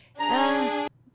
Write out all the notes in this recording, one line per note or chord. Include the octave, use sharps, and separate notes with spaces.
D4 G#4 A#5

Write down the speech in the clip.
Ah,